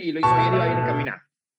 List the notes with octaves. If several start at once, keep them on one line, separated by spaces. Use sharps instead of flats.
B2 A5 C#6
A3
A3
B2
B2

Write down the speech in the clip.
y lo hizo bien y va bien encaminado.